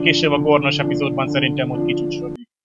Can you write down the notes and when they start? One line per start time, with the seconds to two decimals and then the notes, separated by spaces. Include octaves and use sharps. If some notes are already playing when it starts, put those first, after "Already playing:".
Already playing: D3 F3 D4
0.32 D3
0.79 F3 D4
1.27 D3
1.74 F3 D4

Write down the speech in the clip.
később a Gornos epizódban szerintem ott kicsúcsodik.